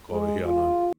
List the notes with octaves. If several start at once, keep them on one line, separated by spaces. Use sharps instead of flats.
G#3
F4